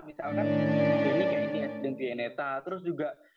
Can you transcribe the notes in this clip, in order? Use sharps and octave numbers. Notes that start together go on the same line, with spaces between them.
A2 D#3 C#4 D4 D5